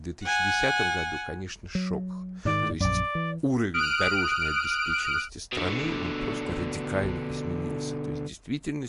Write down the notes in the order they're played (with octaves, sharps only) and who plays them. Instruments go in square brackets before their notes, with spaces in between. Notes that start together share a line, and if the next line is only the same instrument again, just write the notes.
[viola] F#5 G#5
[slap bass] F#3
[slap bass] G#2 D#3 [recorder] D5
[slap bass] A#1 F#2 [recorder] D5
[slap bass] E3
[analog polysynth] D#6 F6 F#6 D7
[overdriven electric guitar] B2 D3